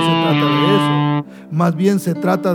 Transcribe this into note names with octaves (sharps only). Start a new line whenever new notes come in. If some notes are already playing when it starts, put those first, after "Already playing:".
Already playing: E3
D3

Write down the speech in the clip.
se trata de eso. Más bien se trata